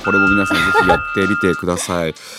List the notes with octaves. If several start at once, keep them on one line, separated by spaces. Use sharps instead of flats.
D#6 F6 F#6 E7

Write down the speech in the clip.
これも皆さんぜひやってみてください。